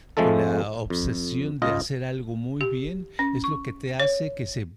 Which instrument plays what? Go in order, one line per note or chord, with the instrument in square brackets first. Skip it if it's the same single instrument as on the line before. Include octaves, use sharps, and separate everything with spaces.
[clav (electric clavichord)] F2 F3 G#3 A3 A4
F2
C#2 F4 D#5
[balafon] G4
C#4
C#6
C#5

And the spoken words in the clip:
con la obsesión de hacer algo muy bien, es lo que te hace que se